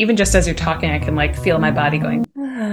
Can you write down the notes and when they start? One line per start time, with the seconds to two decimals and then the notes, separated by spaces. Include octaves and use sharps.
0.23 A1
0.45 D#1
0.61 E3
0.75 E2
1.01 B2
1.21 C#2
1.37 B2
1.57 A3
1.70 B2
1.86 D#3
2.02 A#3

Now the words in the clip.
Even just as you're talking, I can like feel my body going ah,